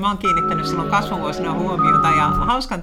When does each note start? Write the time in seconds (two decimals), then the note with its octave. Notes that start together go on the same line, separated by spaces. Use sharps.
0.25 D#3 G#3 C#4 F#4 E6
1.79 G2 D3 F#3 D#6
1.86 E6
1.94 D#6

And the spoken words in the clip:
mä oon kiinnittänyt silloin kasvuvuosina huomiota ja hauskan